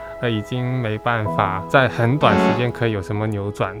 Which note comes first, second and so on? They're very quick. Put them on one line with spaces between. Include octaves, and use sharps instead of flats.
A3 F#3 C#4 G#3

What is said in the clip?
呃，已经没办法在很短时间可以有什么扭转。